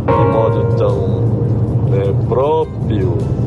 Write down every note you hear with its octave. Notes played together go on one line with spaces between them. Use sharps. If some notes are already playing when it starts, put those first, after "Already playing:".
C#4 A#4 C5